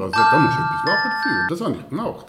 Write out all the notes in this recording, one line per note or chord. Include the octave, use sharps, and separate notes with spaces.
A5 D6 F6 G6
A6
G6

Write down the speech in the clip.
Also da musst du etwas machen dafür. Und das habe ich gemacht.